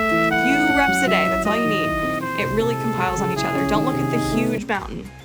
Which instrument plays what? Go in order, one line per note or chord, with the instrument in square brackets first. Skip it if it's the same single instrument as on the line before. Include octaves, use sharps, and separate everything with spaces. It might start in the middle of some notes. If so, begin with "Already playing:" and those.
Already playing: [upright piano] A3 [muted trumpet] E5
[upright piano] E3
[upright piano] E4 [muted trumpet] F#5
[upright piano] C#4
C#4
F#3
[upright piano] F#3 [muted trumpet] E5
[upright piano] E4
[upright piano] F#3 [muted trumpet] D#5
[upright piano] D#3
E4
C4
[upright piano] E3 [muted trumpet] C5
[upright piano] C3
[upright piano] C3 [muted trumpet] A4
[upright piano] G#3
F#3
C#3
[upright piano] E4 [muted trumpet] G#4
[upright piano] C#4
[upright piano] D#3 [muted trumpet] G#4
[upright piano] C3
D#4
A3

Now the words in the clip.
Few reps a day, that's all you need. It really compiles on each other. Don't look at the huge mountain.